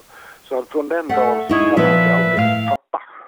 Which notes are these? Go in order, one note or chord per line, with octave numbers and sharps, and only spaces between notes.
A3 F#5
G#3 D#4 E4 G#4 C#5
A#2 F3 B3 B4 E5
A2 F5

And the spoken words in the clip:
Så från den dagen så kallade han sig alltid pappa.